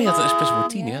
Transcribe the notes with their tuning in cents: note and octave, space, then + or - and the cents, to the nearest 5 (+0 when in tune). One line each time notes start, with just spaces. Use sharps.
E4 +40 G#4 +10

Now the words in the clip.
je had een espresso martini, ja.